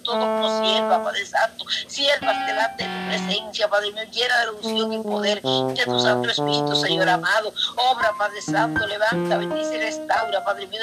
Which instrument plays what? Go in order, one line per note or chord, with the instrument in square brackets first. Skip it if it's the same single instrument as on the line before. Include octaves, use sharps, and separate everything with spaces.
[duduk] A3
[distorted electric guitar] C#4 [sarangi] G5
[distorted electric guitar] F#3 G5 [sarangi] F#4
[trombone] A3
G#3
C3
B2
D3
E3
[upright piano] C6
D#3
G6
F3
D#4
F5